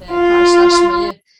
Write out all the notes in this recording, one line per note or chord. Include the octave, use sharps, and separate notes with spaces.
F4